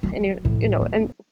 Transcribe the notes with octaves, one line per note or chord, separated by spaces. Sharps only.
F#3
A2 F3
B3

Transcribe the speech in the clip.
And you, know, and